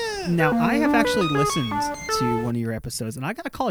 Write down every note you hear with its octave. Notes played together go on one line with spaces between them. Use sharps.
B4
A#3
D4
B4
D#6
G#4
C#6
D4
C7
A4